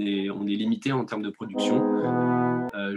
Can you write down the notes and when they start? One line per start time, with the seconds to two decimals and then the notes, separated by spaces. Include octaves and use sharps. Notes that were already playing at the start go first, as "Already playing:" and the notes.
1.55 G#3 B3 C4 D#4
2.00 B2 E3 B3 B4